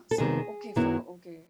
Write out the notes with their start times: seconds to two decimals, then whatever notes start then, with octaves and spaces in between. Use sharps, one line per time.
0.11 A4
0.18 F2 C3 D#3 G#3 B3 G#4
0.76 F#2 D#3 F#3 B3 E4